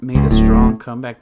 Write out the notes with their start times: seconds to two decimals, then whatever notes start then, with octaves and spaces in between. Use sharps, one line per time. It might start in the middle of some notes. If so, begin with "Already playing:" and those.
0.15 C#2
0.31 D1 A2